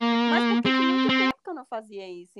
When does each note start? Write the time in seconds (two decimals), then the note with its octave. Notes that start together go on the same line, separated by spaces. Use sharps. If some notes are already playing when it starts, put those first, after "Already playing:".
Already playing: A#3
0.65 C4
1.09 C4